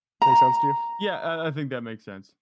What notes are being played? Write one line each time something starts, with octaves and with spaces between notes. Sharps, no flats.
A#5